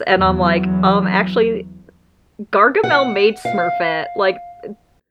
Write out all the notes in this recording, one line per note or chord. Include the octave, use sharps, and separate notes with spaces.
E2 F#3
F#5
F5